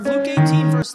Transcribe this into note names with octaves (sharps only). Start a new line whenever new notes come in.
C#4
D#3